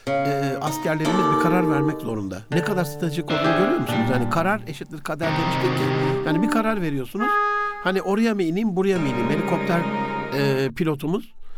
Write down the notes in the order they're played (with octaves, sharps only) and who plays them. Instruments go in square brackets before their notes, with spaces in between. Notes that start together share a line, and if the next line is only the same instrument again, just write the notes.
[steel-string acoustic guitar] C#3
D#4
D#2 D#3 A4 D5
[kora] D3
[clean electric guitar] D4 C5 E5
[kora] G4 G#4
[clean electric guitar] A#2 [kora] G3 D4
[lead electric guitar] C2 D#3
[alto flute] F#4
G4
D4
[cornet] G#4
[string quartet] C#3 F3 D#4 [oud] G3 [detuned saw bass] G#3 [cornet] A#4